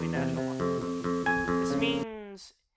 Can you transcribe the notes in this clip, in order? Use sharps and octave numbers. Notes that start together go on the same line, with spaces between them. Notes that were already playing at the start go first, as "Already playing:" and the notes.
Already playing: E2
C3
C3
F2
F2
F2
F2 G#5
F2
C#3